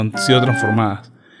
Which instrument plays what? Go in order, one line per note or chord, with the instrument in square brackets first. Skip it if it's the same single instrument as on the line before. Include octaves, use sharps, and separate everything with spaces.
[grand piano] G3 [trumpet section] F5
[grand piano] C#4
[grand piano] C#4 [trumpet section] G5
[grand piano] A#2